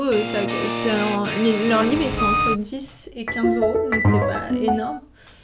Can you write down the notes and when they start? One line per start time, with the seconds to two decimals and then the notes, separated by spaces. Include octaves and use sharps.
0.12 C2 A#2 F5
0.48 D#4 D5
0.92 C4 G#4
1.25 D3 D#4
1.64 G#2
2.19 D#6
3.28 B6
3.43 F4
3.62 E5
3.74 A4
3.92 B6
4.05 G#2
4.22 C#5
4.35 E6
4.50 B3
4.68 F#5